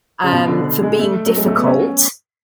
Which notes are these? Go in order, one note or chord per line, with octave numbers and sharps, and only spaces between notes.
C#3
B2
D3
G#3
A3
F#3
G#3
A3
B3
C#4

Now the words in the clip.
um, for being difficult.